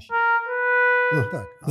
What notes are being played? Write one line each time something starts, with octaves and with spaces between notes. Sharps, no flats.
A#4
B4